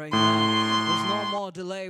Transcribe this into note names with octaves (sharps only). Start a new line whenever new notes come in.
A2 C6